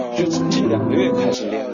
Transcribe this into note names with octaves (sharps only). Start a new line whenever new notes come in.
E3
C4
G3
A2
C3
B3
G3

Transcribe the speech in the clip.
就近两个月开始练的。